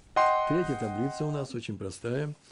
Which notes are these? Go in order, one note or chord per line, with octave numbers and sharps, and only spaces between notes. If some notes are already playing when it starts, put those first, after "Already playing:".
D#5 F#5 G5 C6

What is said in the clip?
Третья таблица у нас очень простая.